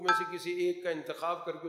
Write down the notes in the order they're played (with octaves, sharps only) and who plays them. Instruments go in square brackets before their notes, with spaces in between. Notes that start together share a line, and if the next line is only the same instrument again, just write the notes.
[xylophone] A5 E6 G6 G#6